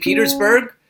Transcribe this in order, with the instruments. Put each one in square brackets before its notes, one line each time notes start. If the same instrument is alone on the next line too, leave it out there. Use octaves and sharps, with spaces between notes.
[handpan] C#4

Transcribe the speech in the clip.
Petersburg?